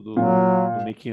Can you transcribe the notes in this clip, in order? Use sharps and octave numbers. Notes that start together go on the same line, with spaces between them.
A#2 F#3